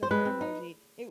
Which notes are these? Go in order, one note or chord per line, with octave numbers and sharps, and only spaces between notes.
C5
G#3 B4
C4
D#4